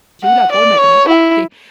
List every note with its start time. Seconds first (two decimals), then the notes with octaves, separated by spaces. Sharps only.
0.23 F#5
0.51 D5
0.80 C#5
1.08 E4